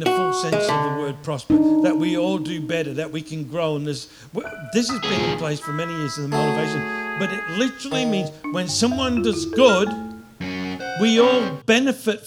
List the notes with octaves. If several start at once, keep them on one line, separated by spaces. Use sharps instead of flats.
F#4
G#3
D3
D4 D#4
E5 F#6 D7
D#6 E6 B6
D2 G#4
B1 E2 F3
E4
F#3 A3 G#4
D#3
D4
G2
E2
F4
E4
A4
F6
A3
F#2 C#4
C5 F#5
C4 C#4 B4 D5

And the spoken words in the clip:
the full sense of the word prosper, that we all do better, that we can grow. And this, this has been in place for many years in the motivation, but it literally means when someone does good, we all benefit